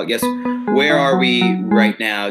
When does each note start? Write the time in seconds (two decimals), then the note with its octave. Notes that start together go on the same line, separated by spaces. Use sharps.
0.22 B3
0.45 B3
0.68 G#3
0.90 E3
1.12 F#3
1.41 F#3
1.71 G#3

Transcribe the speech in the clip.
I guess where are we right now?